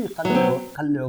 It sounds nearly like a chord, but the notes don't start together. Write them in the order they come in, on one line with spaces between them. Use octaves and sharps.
F#3 B3 C4